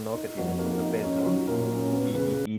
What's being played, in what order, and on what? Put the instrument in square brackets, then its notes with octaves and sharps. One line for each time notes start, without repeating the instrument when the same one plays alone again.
[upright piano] D#4
F2 F#4
A#3
D#4
C#4
F#3
A#2 A#4
C#4
B3
C#3 B4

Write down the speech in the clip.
¿no? Que tiene sobrepeso y,